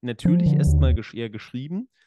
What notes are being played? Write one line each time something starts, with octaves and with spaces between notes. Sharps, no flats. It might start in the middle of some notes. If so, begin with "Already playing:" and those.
F3
D3
D#2